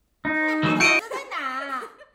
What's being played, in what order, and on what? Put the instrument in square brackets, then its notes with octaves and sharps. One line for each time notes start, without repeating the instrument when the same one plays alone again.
[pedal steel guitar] D#4
[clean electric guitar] E3 F#3 A#3
[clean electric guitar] E4 D#5 [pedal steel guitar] F#4 A4 [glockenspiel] G6 D7 D#7